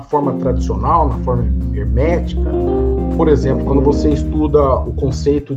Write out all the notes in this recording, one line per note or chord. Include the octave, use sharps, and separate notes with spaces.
G4
F3 C4 F4
C2
A#2
C2
F3
C2
A#2
C2
F3 A#3 D#4
C2
F4
D#4
A#2 C4 F4
D#4 G4
C2
F3 C4 F4
C2
A#2 A#3 D#4
C2 G3 C4
D#2 A#3 D#4
D#3
D#3
D#2
D#2
D#3